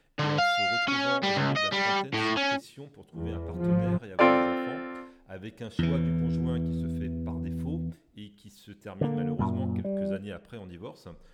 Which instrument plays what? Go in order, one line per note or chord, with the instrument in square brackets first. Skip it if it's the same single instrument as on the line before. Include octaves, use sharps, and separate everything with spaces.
[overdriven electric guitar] D3
F5
C#4
G3
C#2
D#5
G3
A2
C#4
[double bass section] E2
G#1 F3
[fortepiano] C4 F4 A4 D5
[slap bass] E2 E3
D3 A#3
F#2 A#2
G3